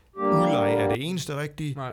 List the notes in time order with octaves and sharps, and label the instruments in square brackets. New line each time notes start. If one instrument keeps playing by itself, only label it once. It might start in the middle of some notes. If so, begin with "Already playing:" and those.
[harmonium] D3 G3 A#3 G4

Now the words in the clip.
udleje er det eneste rigtige, Nej.